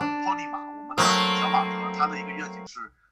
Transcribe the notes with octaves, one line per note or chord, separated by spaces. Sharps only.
D4
F#3 A3 A#3 C4